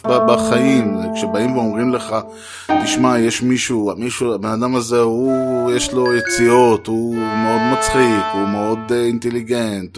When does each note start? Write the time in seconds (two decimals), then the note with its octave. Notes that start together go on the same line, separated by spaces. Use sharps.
0.04 A3
0.67 G4
2.69 D#4 G5
5.25 E5
5.70 D4
5.85 C#5
6.06 G#6
6.25 F4 F#6 C#7
7.15 A3 A4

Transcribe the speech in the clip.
בחיים, כשבאים ואומרים לך, תשמע, יש מישהו, מישהו, הבן אדם הזה, הוא, יש לו יציאות, הוא מאוד מצחיק, הוא מאוד אה, אינטליגנט,